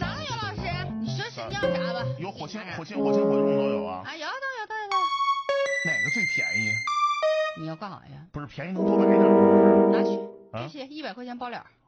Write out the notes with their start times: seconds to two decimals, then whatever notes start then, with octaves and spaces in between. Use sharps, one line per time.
0.01 A1
0.16 G2
0.30 B2
0.42 G#2
0.57 B1
0.71 F#1
0.90 A3
1.07 C3
1.48 A#1 C#3
1.63 F3 C#4 C5 C#5
1.99 F2 B2
2.95 G#3 C#4
4.91 C#6
5.49 C#5
5.66 B6
6.07 C7
6.87 D6
7.23 D#5
8.79 G3 G#3 B3 E4 A#4